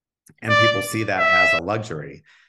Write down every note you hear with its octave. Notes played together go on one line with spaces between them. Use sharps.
D5
E5